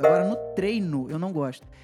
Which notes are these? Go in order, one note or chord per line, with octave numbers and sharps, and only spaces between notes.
G4 A#4 C5 D#5 E5 F#5